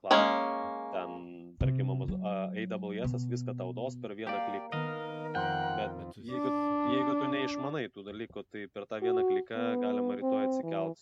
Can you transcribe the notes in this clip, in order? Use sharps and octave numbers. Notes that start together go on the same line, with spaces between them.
G#3 A#3 C#4
C3
F#3
B2
A#3 G4 D5 F5
D#3 B3 A#4 D#5 F5
F2 F#5 G5 C6
D4
F#4
B3
C4
E3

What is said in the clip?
cloudą. Ten, tarkim, AWS viską tau dos per vieną kliką. Bet, Bet jeigu, jeigu tu neišmanai tų dalykų, tai per tą vieną kliką galima rytoj atsikelt